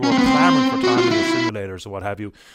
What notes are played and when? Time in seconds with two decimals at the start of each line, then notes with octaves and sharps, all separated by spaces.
0.03 C#4
0.11 C4
0.18 B3
0.26 C4
0.84 F#4
0.98 F4
1.11 E4